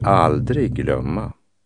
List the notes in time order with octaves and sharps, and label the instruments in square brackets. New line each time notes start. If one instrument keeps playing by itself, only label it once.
[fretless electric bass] C2 G#2 B2 D3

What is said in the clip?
aldrig glömma